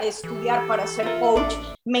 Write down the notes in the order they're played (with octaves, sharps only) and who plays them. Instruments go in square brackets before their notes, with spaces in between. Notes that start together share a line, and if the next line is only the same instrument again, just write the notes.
[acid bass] E3 [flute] G4 [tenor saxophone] A4
[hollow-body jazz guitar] F4 A#4 [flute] E5
[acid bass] A1 [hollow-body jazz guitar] D4 D5